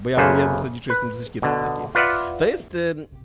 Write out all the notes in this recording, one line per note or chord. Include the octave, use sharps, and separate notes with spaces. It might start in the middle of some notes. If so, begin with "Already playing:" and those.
F#2 C#3 A#3 A4 B4 C5
B4
B2 D3
F4 B4 D5 E5 F#5